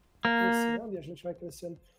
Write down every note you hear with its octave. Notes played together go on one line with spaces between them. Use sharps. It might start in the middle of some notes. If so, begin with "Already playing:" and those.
A#3